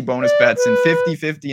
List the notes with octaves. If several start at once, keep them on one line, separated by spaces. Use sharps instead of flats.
D5
B4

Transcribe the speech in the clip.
bonus bets in 50, 50,